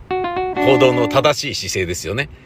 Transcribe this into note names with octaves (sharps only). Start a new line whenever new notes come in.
F#4
F4
F#4
D4 F#4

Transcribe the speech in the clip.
報道の正しい姿勢ですよね。